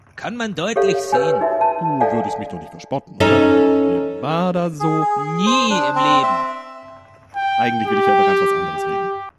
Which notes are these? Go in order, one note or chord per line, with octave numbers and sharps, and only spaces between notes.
G4 A4 C#5 F5
A#4 B4 C#5 G#5
D#4 F#4 E5
A5
A4 D5 F5 F#5 G#5
C#4 D#4 A4
G#4
G#4
G#4
C5
D4
C4
E5
G5
G4
G4